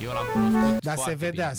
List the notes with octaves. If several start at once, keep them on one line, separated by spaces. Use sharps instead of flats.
C#5
B4
A4
A3 G4
F#4 A4
C#5